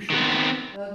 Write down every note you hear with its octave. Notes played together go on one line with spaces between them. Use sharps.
D#3 B3 C4